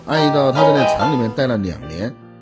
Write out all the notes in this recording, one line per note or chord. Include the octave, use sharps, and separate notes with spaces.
D#4 G4
C#4 D#4 B4 F5
E3 G#3 D#5 G5
B3 A4 F5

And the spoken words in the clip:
安逸到他在那厂里面待了两年，